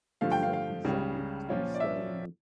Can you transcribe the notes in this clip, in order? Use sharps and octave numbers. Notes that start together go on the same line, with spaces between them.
G2 D3 F3 A3 F5
G5
F5
F5
C#2 C#3 G3
A#2 F3 C#4 F4
D5
E5